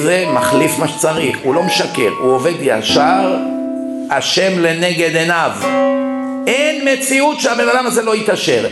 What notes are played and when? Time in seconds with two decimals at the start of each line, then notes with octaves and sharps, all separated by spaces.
0.22 D#5 B5
0.67 A5
1.48 A#4 D5 G#5
1.94 A#4 C#6
2.89 C4 D4 E4
5.61 C4 C#4 C#5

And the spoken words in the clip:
זה, מחליף מה שצריך, הוא לא משקר, הוא עובד ישר, השם לנגד עיניו. אין מציאות שהבן אדם הזה לא יתעשר,